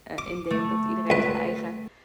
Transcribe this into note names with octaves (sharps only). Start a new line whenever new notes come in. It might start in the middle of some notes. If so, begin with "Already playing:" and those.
D6
A3
C#2 B4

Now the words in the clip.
uh, indelen dat iedereen zijn eigen